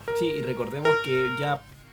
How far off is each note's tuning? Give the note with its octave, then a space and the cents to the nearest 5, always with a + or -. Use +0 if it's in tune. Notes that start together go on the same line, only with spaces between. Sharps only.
A#4 +5
A#4 -20